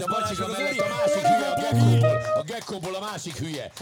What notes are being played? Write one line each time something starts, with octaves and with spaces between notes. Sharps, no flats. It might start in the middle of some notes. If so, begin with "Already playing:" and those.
E6
C7
D5
F5
A#2
D#5